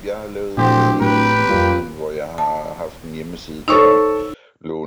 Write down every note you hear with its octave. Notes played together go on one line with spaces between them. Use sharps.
D1 A#2 F3 A3 C4 G4
A2 A3 C4 G4 B4 G5
F2 A#2 G3
A5
D#4 A4 C5 C#5 C#6 E6